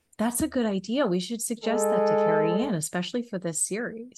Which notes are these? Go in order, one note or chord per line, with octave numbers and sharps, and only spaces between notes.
G#3 A4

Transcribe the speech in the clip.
that's a good idea. We should suggest that to Carrie Ann, especially for this series.